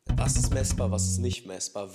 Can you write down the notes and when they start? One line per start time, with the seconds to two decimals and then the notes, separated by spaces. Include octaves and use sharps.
0.09 B2
0.18 A2
0.26 C#3
0.35 B2
0.44 A2
0.52 G#2
0.60 F#2
0.70 E2
0.78 F#2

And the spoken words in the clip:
Was ist messbar, was ist nicht messbar?